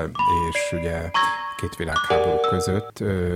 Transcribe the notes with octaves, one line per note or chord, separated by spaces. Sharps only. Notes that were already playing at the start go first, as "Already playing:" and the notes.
B5 D6
D5 C7 D7
A#5 C#6 E6 G#6 A#6 G7
D6 F#6
G4 G#4 A#4 D5 F#5 G#5
E6